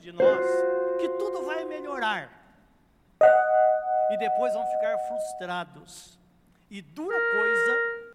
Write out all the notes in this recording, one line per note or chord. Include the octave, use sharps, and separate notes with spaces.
F4 F#4 C5
D#5 F#5
A#4